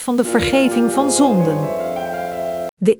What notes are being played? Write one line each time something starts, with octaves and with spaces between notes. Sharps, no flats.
A#2 F4
F4
A#2
G4
G#2 G#4
C5
G2
C#5
F2 E5
F5
G5
F5
E5